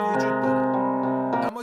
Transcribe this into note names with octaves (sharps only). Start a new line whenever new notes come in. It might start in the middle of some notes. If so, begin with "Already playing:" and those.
Already playing: G#3 G#4 A#4
C3
C3
G3
C3
A#2 A#3 A#4